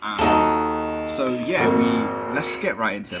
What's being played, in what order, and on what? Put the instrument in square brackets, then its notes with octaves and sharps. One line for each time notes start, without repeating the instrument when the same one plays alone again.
[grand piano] D#2 F#4 [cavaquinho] D#4 A4
[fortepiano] G#1 F2 A#3 [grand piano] F#4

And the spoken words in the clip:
Um, so yeah, we let's get right into it.